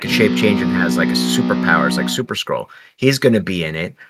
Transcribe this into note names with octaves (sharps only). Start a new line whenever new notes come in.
F#3 B3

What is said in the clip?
could shape change and has like a superpowers like super Skrull. He's going to be in it.